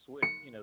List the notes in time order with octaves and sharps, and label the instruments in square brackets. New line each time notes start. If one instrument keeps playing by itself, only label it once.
[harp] C#7